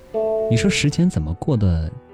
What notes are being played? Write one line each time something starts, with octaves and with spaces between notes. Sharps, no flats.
A3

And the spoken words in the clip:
你说时间怎么过得